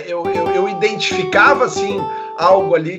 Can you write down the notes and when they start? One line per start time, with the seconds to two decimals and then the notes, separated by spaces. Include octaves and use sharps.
0.25 G4
0.35 A4
0.46 G4
1.11 F#4
1.33 E4
1.46 G4
1.54 F#4
1.76 G4
1.90 B4
1.98 A4
2.42 B4
2.50 A4
2.59 G4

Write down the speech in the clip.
eu, eu, eu, identificava, assim, algo ali